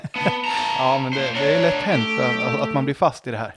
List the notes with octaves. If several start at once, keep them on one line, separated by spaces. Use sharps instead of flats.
B3 A5
B3 A5 A#5
A#2 C5
D4 A#4 C#5
A3 G4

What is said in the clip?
Ja, men det, det är lätt hänt att, att man blir fast i det här.